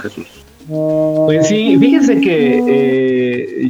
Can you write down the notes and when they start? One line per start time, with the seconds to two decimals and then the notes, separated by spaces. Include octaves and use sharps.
0.65 D#3
1.64 C#4
2.37 B3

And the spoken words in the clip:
Jesús. Pues sí, fíjense que eh,